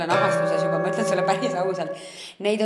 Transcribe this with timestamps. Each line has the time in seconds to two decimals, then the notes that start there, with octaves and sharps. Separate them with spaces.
0.10 D3 E3 G3 C#5